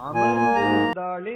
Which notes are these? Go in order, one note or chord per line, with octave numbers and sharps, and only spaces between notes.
A#2
G#5
A#3
G#5
A#3
G#2 A#5
A#3